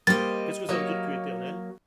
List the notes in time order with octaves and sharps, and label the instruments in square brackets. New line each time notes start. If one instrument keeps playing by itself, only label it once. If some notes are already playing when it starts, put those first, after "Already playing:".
[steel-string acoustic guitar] G3 D#5 [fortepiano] A#3 G4 [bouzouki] C4 [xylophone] A6
[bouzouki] F#3 A#3 C#5 [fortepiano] D#6